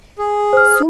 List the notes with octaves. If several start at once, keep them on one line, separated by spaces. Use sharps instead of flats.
G#4
C5 F6